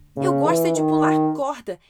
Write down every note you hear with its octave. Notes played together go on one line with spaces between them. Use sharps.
C#3
E3
D#3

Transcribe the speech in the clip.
Eu gosto é de pular corda.